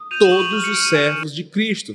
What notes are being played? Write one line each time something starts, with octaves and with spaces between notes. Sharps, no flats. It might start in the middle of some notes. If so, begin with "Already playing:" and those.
Already playing: D#6
G6 D#7 F7
E7 F#7
C#6
D#7 F7
F6
C#7
F6 D7
D#7
G#5 D7 E7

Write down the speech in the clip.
todos os servos de Cristo.